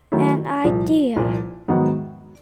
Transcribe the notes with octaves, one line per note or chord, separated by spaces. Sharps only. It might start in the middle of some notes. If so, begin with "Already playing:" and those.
D#3 F#3 A3 C#4 E4
C2 A#2 F3
C2 A#2 F3
G#2 D#3 F#3 B3 D#4